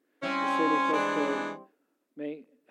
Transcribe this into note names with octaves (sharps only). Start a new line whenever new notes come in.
G3 C4 C#4 E4
E3 G#3 D4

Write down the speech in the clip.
Je sais les choses que, mais